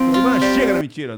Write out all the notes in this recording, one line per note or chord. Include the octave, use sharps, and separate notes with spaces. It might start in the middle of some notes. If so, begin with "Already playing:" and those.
Already playing: F3 C4
F4
G3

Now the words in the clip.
Semana chega da mentira.